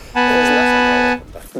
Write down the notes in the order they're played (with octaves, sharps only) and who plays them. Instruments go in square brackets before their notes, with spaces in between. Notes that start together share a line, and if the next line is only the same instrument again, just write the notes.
[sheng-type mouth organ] B3 F#5 G#5 A5 B5